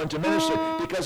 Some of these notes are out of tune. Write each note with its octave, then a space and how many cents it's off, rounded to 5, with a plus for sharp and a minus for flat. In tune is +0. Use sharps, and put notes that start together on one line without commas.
E4 -45